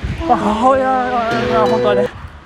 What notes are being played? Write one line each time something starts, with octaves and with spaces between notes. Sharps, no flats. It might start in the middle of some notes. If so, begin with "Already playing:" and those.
E4
G#3
B2 A3
B4 B5